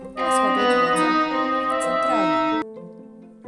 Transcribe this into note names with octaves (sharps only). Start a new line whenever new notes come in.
C4 D#5
B3
D#4
C4
E5
D#4